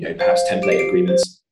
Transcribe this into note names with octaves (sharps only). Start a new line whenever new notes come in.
C5 F5
G4 D7
C7
D7
C5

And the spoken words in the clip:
know perhaps template agreements